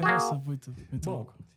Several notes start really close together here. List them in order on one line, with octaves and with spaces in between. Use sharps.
F#4 G#4 A#3